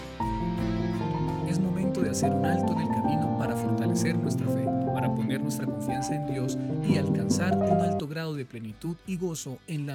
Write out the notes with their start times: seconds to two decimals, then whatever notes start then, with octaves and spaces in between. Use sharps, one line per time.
0.20 A2 A#5
0.40 F3
0.61 A2
0.80 F3
1.01 D#3 A5
1.15 A#5
1.21 F2
1.28 A5
1.41 D#3
1.62 D#3
1.83 C4
2.02 G2
2.22 G2 F5
2.43 C4 G5
2.63 A3 A5
2.76 A#5
2.83 A#2
2.90 A5
3.04 D4 G5
3.24 A#2
3.45 A#3
3.65 A2
3.85 F3
4.06 A2
4.26 C3
4.47 C4
4.66 C3 F5
4.87 C3 G5
4.96 A5
5.07 A3
5.28 D4
5.48 A3
5.67 D4
5.88 D4 G5
6.09 D4
6.29 C3
6.49 C3
6.70 D#3
6.89 G2
7.10 G2
7.31 G2
7.51 G3 F5
7.61 D#5
7.70 G3 F5
7.81 D#5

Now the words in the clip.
es momento de hacer un alto en el camino para fortalecer nuestra fe, para poner nuestra confianza en Dios y alcanzar un alto grado de plenitud y gozo en la